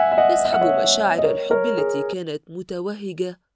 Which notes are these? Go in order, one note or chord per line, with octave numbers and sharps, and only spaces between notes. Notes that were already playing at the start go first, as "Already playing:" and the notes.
Already playing: E5 F#5 G#5
E5
D#5 F#5
E5
F#5
C#5 E5
D#5
A#4 C#5
A#4 C#5
G#4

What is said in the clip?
يسحب مشاعر الحب التي كانت متوهجة